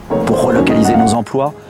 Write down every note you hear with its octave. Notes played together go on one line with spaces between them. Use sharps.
F1 D#2 D#3 A3 C#5
C5
C5
F#2 D#3 A#3 C#4 C#5
D#5
F#5
F5
F#5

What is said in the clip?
Pour relocaliser nos emplois,